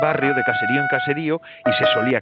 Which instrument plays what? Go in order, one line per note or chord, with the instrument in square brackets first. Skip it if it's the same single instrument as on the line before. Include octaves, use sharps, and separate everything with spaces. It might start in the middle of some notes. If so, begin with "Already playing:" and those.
Already playing: [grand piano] E5
[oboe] F#5
[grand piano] D#5 [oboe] F#5
[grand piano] D#5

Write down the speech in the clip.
barrio, de caserío en caserío, y se solía